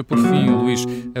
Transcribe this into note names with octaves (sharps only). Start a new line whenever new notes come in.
A#2
F#3
G#2
B2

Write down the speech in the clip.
Por fim, Luís, a